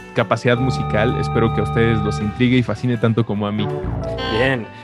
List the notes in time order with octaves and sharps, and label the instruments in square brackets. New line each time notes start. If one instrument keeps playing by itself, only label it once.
[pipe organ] D2 D3 G5 D#6
[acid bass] D3 [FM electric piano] F#4
[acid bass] A#1 [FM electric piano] F2 A2 C#3
[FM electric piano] E5
[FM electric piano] F#2 A5 G6 [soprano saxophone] C4
[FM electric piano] G5 A5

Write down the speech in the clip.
capacidad musical. Espero que a ustedes los intrigue y fascine tanto como a mí. Bien,